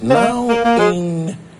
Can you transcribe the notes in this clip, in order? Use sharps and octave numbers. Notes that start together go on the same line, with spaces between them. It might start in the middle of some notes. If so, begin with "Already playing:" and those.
C4
A#3
A#3
A#3
G#3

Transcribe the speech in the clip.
Now, in